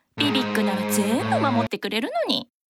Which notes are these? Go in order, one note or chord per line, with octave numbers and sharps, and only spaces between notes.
A2
G#2
A2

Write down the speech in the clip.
ビビックなら全部守ってくれるのに。